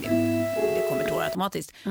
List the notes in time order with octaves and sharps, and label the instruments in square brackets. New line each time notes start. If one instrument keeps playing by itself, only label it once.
[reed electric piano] G#2 B3 E4 [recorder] E5
[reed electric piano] F#4 G#4 A4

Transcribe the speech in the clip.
Det, det kommer tårar automatiskt.